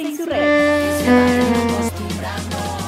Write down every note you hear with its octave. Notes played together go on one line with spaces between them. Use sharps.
D4
B3
A#3